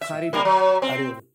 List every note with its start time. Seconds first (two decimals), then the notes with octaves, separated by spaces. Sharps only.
0.01 E5
0.33 G3 A#3
0.45 F#3
0.82 C4